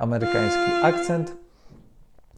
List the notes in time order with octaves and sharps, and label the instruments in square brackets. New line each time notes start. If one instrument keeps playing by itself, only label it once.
[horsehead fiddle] F4 [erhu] F5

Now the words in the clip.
amerykański akcent.